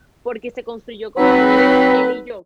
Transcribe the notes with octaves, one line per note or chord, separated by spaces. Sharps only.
F#3 C4 D#4 B4